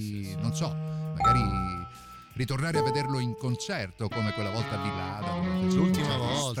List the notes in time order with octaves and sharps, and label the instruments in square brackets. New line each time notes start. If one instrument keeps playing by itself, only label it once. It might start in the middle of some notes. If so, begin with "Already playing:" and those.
[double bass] D#3
[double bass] B1 [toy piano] G5 E6
[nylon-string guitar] A4
[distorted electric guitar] E4
C#3
F3 C6
F#3
G#3 A4
A#2 D3